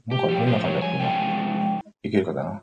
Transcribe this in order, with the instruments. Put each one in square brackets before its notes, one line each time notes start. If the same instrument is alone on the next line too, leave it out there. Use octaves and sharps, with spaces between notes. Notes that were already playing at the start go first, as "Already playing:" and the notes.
[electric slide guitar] G4
G2 F3 G#3 G4
C5
C#5
G#5
C3 F3 G#3 G5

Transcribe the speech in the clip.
なんか変な感じだったな。いけるかな。